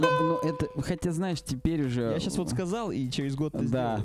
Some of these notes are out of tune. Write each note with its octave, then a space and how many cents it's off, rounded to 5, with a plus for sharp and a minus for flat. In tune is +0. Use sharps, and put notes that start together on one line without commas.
B4 +35